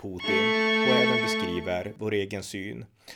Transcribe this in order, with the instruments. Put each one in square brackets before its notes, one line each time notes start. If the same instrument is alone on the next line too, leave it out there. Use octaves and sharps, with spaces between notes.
[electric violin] A3 C#6